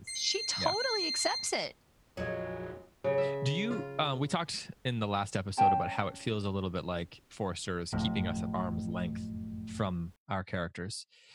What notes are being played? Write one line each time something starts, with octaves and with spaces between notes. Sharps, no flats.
C7
A#1 F2 F3 F#3 G#3
C#3
E5
F4
C#4 G5 A5
F#1 F2 A2